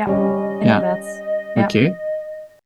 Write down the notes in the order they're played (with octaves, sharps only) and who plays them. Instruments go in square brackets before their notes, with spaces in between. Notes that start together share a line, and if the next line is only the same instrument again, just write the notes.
[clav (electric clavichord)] G3 C#4 [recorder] D#5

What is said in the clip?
Inderdaad. Ja. Oké.